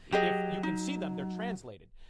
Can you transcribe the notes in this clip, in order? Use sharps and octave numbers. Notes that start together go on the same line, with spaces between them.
F#3 G4 G#4 D#5
D#4